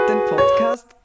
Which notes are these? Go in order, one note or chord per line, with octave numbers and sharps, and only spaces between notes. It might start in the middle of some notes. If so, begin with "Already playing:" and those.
Already playing: F#4 G#4 B4
C#5